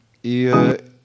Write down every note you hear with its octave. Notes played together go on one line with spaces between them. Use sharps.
C#3 E3 G#3 B3 D#6